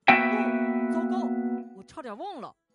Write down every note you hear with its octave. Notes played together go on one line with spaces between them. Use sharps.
A#3 B3 F#4 E5 G5